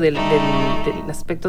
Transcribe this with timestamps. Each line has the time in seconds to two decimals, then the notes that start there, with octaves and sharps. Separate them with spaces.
0.15 G3 A3 D#4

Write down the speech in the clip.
del, aspecto